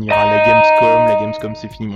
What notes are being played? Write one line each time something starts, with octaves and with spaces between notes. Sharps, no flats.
D#5 A#5